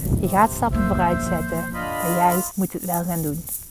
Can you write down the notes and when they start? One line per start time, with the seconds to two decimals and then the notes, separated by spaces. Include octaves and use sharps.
0.22 C3
0.73 F3 A#3 C5 E5
1.74 D3 F4 D#5 B5